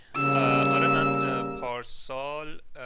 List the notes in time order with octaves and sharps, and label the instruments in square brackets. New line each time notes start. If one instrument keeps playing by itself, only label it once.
[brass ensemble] C#3 G3 A#3 [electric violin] E6